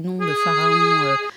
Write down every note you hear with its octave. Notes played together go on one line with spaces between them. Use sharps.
G#4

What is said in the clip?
noms de pharaons euh,